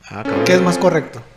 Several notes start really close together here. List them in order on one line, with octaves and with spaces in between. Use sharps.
C#4 A4 B4 C4 F4